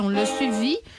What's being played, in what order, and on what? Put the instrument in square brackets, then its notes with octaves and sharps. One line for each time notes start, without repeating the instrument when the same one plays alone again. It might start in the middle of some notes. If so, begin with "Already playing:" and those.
[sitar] A2 C4 D#4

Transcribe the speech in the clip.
on l'a suivi.